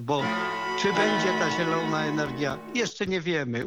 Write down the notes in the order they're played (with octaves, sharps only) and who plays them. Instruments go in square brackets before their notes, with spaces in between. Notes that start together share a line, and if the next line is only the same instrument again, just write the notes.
[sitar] A2 F3 [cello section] A3 F#4 [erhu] B5
[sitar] A#2 D#3 B4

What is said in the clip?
bo czy będzie ta zielona energia? Jeszcze nie wiemy.